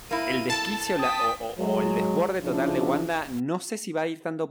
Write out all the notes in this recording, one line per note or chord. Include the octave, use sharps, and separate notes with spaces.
A#3 E4 D#7
A4 A5
G5 D#6 B6
F#3 G#3
C#3 F3 D4 E4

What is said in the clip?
el desquicio o, el desborde total de Wanda no sé si va a ir tanto